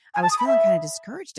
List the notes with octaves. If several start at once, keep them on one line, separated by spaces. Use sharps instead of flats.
G#5
A5
D#6
B5
E5